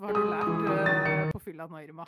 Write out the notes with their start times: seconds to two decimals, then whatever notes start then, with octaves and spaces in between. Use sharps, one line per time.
0.08 G#3
0.15 D#6
0.28 G#3
0.41 D#6
0.47 E3
0.67 D#3 D#6
0.86 D#3 A6
1.05 D#3 C#7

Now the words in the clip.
Hva har du lært uh, på fylla nå, Irma?